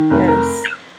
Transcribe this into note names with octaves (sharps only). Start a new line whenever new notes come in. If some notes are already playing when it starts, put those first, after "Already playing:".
Already playing: D#3
F1
A#4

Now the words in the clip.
Yes.